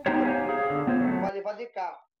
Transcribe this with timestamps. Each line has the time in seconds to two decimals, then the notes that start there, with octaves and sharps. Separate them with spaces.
0.06 B3 D#4 F#4 G4 C5 C#5
0.25 G4 C5 C#5 F5 G#5
0.49 G#4 F5
0.70 D3
0.87 B3 F4 C5 C#5
1.01 F#3 A3